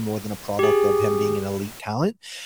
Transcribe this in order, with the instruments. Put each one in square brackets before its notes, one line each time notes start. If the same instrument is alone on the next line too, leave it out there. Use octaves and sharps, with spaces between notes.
[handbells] G4 G#4